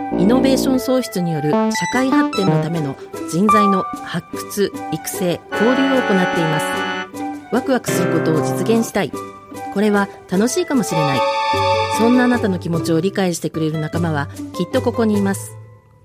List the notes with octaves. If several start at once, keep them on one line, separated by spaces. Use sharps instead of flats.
A#1
A3
B6
D4
E6
D#3
D6
F#3 C#4 D4 C#5 F#6
C3 D#3 F3 G3
C#5 A5 D6 D#6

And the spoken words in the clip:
イノベーション創出による社会発展のための人材の発掘育成交流を行っています。ワクワクすることを実現したい。これは楽しいかもしれない。そんなあなたの気持ちを理解してくれる仲間はきっとここにいます。